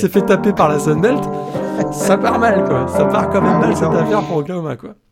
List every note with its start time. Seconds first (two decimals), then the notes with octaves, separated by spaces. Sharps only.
0.14 G3 A#3
0.38 D#2
0.60 D3 G3
0.84 D#2
1.07 D3 G3
1.31 D3
1.54 G3 C4 D#4
1.77 D3
2.00 G3 C4 D#4
2.24 F2
2.48 C3 G3 D4
2.70 F2
2.93 C3 G3 D4
3.17 F1
3.40 D#2 D3 A3 D#4
3.63 F1
3.87 D#2 D3 A3 D#4
4.10 D3